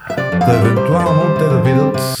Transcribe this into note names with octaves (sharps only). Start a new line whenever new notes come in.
E5
C3 D5
F2
F5
C4
E5
G3 D5
C3 C5
F2
D5
C4 C5
G3
C3
F2
C4
G3
C3